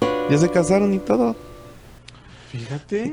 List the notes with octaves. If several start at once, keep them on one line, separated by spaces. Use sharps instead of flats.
D4 F4 F#4 B4 C#5